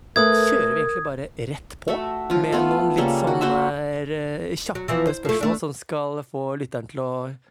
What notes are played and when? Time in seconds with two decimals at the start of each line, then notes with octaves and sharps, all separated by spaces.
0.16 A3 A#4 B4 E5 D#6 G#6
1.88 A3 F#4 E5
2.30 F3 F4
2.52 A3 B3 F4
2.98 C#3 G3 A#3 A4
3.27 F#4
3.41 A#3 F#4 C5 E5
4.75 F#3
4.88 E3 F3 B3
5.07 C5
5.25 F3 A3
5.41 A3 D4